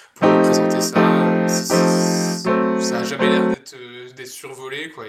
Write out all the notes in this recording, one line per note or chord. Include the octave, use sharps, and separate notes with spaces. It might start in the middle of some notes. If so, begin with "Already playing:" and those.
F3 A3 C4 D#4 G4
F3 A3 C4 D#4 G4
F3 A3 C4 D#4 G4
F#3 A3 C4
F#3 A3 C4